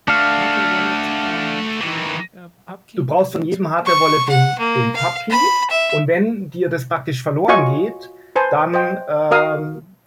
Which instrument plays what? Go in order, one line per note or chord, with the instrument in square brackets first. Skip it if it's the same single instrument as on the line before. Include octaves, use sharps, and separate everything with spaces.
[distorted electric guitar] A3 F#4 [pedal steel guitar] D4 F5
[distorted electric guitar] D#3 E3
[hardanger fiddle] C#6
F#5
A#3
F5
B5
E5
[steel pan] F4 F#4 C#5 D#5 G#5 C#6
B4 C5 G#5 A5
C5 D#5 G5
F#4 A#4 F5 D#6